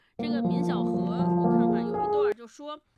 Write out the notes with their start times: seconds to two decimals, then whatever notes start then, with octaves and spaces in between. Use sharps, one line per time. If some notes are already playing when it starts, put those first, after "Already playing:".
0.19 A#3
0.44 F3
0.69 A#3
0.94 F3
1.19 F3
1.44 A#3
1.69 G#4
1.94 G#4